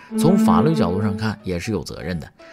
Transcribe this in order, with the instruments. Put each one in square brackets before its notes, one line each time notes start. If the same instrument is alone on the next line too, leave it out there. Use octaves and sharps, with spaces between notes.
[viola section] A3